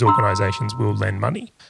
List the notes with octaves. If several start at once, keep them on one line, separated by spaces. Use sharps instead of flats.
A#5 C6 E6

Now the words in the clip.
organizations will lend money.